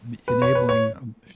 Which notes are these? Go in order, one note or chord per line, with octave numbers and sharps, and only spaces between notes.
B4
C#5
B4
C#5